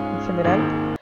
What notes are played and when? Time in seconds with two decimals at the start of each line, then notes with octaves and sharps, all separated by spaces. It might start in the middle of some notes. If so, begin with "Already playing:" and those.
Already playing: G#2 G#3 C#4 F4 G#4
0.45 G#1 G#2 D#3 A#3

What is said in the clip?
en general